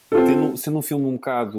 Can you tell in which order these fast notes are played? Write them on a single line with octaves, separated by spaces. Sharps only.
A4 F4 C4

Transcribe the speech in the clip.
tendo, sendo um filme um bocado.